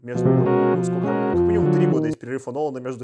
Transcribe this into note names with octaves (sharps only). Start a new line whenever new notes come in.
B2 F3
C3
B2
G#3 C#4 F#4 A#4
F3
G#3 C#4 F#4 A#4
F2 F3
D3 F#3
D#3